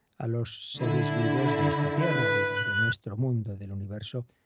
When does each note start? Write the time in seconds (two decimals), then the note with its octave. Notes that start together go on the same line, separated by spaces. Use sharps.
0.77 D3 E4
2.01 B4
2.56 F#6